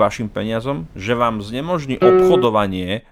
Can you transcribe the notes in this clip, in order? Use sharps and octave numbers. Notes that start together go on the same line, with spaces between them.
F#3